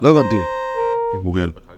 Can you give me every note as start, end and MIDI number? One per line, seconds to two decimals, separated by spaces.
0.15 0.93 72
0.15 0.93 82
0.77 1.19 70